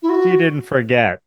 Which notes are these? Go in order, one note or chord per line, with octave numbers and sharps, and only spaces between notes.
E4
F#4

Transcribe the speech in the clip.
She didn't forget.